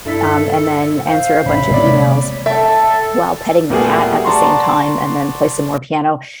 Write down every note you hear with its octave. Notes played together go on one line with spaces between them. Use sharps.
G2 E4 A4 B6
C5 F5
A1 C#5 E5 B5
C3 G#3 A#3 C4 D5
A4 E5 G5 A5
A#2 G3 A3 B3 F#4 G#4
D5 F#5 A5 A#5 C6 C#6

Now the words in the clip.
um, and then answer a bunch of emails while petting the cat at the same time, and then play some more piano.